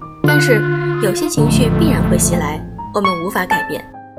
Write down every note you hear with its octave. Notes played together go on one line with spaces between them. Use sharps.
D3 F4 F#6
A1 F2 D3 A3
C#6
A5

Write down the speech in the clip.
但是有些情绪必然会袭来，我们无法改变。